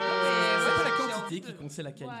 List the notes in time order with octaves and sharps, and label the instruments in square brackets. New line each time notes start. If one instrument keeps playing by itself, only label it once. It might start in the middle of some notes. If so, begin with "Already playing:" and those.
[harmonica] G4 A#4